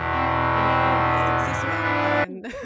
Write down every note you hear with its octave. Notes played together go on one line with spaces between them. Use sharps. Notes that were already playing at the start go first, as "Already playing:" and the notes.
Already playing: E2 B2
C4
C4
G#2 E3
B3 D4